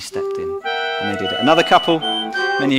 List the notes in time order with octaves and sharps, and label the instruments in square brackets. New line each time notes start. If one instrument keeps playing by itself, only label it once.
[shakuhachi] G4
[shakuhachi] A#4 [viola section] E5 F#5 [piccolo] G5
[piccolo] F#7
[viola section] A3 E4 F#5 [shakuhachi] G5 [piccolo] G7
[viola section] F#4 G4 C5 [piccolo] G6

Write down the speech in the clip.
stepped in and they did it. Another couple, many